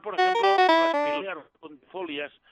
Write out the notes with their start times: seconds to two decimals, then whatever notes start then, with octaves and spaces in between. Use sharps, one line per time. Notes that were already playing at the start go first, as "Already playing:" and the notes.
0.18 F#4
0.35 A#4
0.43 G4
0.58 F#4
0.69 E4
0.94 D4